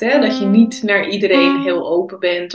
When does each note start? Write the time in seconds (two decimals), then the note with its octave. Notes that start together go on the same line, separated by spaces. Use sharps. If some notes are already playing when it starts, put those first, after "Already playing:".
0.10 C4
1.34 C#4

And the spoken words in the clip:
Hè? Dat je niet naar iedereen heel open bent.